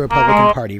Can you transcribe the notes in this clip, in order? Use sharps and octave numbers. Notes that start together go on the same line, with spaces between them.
A#3
G#3